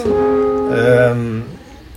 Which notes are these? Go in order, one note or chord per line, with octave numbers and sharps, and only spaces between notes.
C4 G#4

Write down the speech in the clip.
Mm. Um,